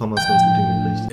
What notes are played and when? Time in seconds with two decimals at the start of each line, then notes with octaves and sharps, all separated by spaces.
0.17 A2 F3 A3 D4 G5